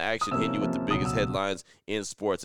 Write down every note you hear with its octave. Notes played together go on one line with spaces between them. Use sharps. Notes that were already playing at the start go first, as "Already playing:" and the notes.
D#6
C3 F3 A#3 C#4 E6
C3 F3 A#3 C#4
C#2 B2 F#3 D#6
E6
B2 F#3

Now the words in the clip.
action, hitting you with the biggest headlines in sports.